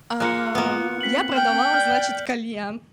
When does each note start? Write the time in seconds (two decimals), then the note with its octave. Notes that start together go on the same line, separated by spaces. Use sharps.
0.20 G#3 A#3 F4 F#6 C#7
0.55 A#3 B3
1.01 C4 B6 F#7
1.35 G5 F6
1.74 D5 F6 G6